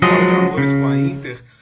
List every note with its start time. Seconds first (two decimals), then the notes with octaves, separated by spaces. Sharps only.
0.02 F3 F#3 G#3 D#5
0.58 C#3